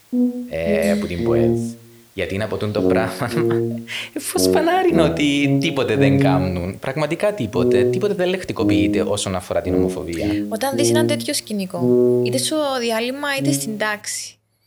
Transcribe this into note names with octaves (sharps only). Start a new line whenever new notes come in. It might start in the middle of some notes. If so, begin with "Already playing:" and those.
B3
G#3
A#2
F#2
A#2
F#2
E2
C#3
C#3
B2
G#2
F#2
G#2
A#2
B2
C#3